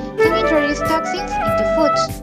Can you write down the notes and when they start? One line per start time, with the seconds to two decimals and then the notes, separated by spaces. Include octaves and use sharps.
0.18 A4
0.31 E5
0.43 D5
0.56 D5
0.80 E5
1.04 F#5
1.17 G#5
1.30 G#5
1.42 E5